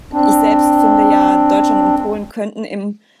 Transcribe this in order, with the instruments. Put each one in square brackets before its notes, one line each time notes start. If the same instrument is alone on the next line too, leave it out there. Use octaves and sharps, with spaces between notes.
[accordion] C4 D4